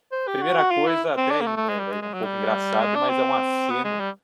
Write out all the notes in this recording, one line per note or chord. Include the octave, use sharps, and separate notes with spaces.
C5
G4
F#4
F#4
F4
E4
C4
D4
A#3
A3
A3
G#3
G3
G#3
G#3
F#3
G3
G#3
D4
C4
B3
G#3
G3